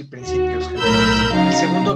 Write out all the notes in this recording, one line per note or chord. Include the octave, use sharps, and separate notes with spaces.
D#2 F#4
B1 A2 A#4 B5 E6 G6
C#3 F#3 D#4 F5 A#5